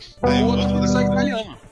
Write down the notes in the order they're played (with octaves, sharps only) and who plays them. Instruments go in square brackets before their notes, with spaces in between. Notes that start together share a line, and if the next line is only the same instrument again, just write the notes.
[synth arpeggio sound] D#2 B2 B3 [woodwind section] G3